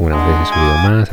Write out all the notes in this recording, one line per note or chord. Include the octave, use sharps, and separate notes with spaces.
G#3 D4 F#5
F4 G#5 D6